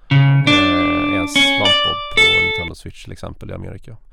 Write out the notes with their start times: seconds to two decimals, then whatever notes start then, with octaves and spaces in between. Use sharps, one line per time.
0.11 C#3
0.47 D4
1.36 C#4
1.65 D5
2.17 A4